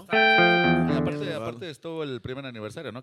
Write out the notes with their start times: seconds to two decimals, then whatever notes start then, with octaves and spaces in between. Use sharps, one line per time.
0.12 A3 G5
0.38 F3
0.64 E2
0.89 D3